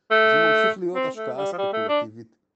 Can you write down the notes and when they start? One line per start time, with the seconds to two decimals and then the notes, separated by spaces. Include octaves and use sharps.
0.11 A3
0.94 C4
1.16 A3
1.36 G3
1.52 F3
1.58 G3
1.73 A3
1.89 D4